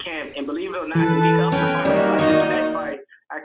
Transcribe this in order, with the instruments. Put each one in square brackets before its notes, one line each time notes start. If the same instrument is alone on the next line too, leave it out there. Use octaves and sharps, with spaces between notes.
[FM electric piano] E3 [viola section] A4 B4 A5
[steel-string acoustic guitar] C#4 [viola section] B4 G5 G#5
[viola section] D#3 A#3 F#4 [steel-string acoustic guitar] G3 [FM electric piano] D5
[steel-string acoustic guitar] D#4 D#5